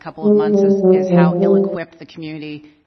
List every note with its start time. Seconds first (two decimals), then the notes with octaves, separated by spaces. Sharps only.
0.23 G#3
0.53 G3
0.82 F#3
1.10 F3
1.39 G3